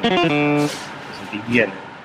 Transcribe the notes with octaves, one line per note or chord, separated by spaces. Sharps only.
A#3
F#3
F4
E3
D3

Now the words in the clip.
Te sentís bien,